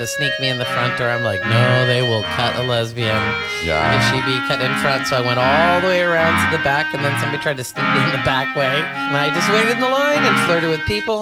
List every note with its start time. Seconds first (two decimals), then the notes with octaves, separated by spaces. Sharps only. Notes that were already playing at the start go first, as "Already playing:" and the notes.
Already playing: C#5
0.23 D#5
0.62 C3 F#3 C4 C#5
1.01 C#5
1.41 A#2 G#3 C4 C#5
1.81 D#5
2.21 F2 D#3 A#3
3.00 F2 D#3 G#3 C4 A#4
3.39 G#4
3.79 A#2 G#3 C4 D#4
4.19 C#4
4.58 C#3 G#3 C4
4.98 C4
5.37 F2 C#3 G#3 C4 C#4
5.78 D#4
6.17 F#2 F3 G#3 C4 D#4
6.56 D#4
6.96 A#2 F#3 A#3
7.75 C3 F3 G#3 C4 C#4
8.15 C4
8.54 C#3 F#3 C4
8.94 C#4
9.34 C#3 F3 G#3 C4
9.73 C4
10.12 C3 D#3 G#3 C4 C#4
10.52 D#4